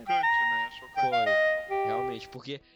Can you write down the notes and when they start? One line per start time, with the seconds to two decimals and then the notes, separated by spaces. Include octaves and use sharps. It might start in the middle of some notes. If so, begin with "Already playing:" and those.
0.08 G5
0.23 A#5
0.97 G5
1.12 F5
1.26 D#5
1.70 G4